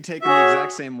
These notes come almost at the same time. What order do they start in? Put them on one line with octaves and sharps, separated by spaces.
E5 F#4 G#4 C#5